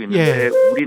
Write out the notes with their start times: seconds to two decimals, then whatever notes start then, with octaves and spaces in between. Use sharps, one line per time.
0.25 A#4
0.39 B4
0.52 C5